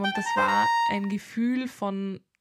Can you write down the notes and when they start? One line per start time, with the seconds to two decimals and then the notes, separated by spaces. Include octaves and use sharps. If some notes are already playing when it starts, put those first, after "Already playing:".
0.04 G5
0.15 A5
0.26 A#5
0.37 C5
0.48 A#5